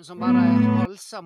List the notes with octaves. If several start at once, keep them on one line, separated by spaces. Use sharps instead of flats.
A2 F#3 B3